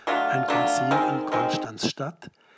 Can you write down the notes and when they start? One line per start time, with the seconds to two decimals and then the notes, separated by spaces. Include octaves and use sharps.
0.07 F#3 A3 D4 F4
0.48 F#3 A3 D4 F4
0.91 D#3 G#3 C4
1.32 D#3 G#3 C4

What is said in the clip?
ein Konzil in Konstanz statt,